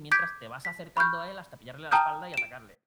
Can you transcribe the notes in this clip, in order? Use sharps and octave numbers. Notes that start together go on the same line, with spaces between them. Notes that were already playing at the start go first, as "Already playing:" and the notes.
D6 G6 G#6 B6 D7
B6
B5 C#6 F6 G6
G5 A5 A#5 D#6 F6 G6
D7 E7